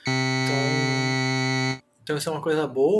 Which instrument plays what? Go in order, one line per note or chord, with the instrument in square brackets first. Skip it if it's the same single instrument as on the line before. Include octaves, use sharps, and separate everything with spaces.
[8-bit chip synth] C3 B6 C#7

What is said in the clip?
Então. Então isso é uma coisa boa.